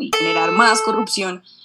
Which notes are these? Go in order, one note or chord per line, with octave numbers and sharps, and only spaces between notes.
A4